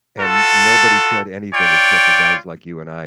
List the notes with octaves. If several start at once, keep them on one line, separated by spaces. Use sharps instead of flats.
F4 F#4 A4
F4 C#5 D5 G5